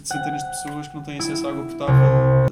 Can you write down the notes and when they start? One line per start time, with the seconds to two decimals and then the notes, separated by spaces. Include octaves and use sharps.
0.11 F#5
1.19 E4
1.87 C2